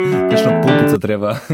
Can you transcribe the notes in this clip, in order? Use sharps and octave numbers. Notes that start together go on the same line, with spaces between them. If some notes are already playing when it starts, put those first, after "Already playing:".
Already playing: F#3
F#2
A3
E2
D3 G4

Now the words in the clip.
kakšno pumpico treba.